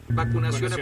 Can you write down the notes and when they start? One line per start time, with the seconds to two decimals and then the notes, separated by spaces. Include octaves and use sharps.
0.10 A#2
0.20 A#2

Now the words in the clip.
vacunación, vacunación.